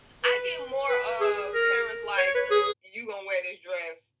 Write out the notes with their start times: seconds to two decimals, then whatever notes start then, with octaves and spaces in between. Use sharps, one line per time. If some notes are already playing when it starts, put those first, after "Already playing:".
0.25 B4
0.89 B4
1.21 G#4
1.54 A#4
2.18 C#5
2.34 B4
2.51 G#4